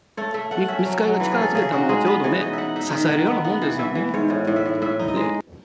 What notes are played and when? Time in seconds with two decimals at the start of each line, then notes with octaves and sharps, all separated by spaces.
0.17 A3 C#5
0.34 A3 E5
0.51 A3 F#5
0.68 C#4 E5
0.86 F#3
1.03 F#3
1.20 E3 B4
1.32 G#4
1.37 C#4 A4
1.55 C#3 G#4
1.72 D#4 F#4
1.89 G#3 G#4
2.06 B3 B4
2.24 E3 C#5
2.41 D#4 D#5
2.53 D#4 E5 F#5
2.76 D#4 E5
2.92 D#3 E5
3.09 D#3 F#5
3.27 B3 E5
3.44 B3 F#5
3.62 E3
3.79 E3 E5
3.95 E3
4.14 G#2 C#5
4.30 A2
4.47 A2
4.56 E5
4.66 A2
4.82 A2 E5
4.99 D#4
5.08 D#5
5.16 G#3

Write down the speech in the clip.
見つかりが力づけたのはちょうどね支えるようなもんですよね。で